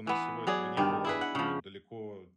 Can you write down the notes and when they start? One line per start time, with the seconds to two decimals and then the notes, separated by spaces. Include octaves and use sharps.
0.07 E3 B3
0.47 F#3 G#4 D5
0.77 G2 D#3 D#4 D5
1.05 E4 G#4 B4
1.21 F#5
1.35 C#3 F3